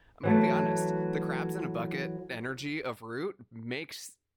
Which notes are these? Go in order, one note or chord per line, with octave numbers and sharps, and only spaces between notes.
E3 F#3 A3